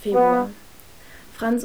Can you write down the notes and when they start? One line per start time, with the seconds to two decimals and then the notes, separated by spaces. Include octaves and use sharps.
0.13 B3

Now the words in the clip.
Februar. Franz